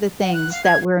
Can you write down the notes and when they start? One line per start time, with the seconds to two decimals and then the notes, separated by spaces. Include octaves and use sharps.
0.22 F#5
0.33 F#6
0.51 F5
0.64 G#6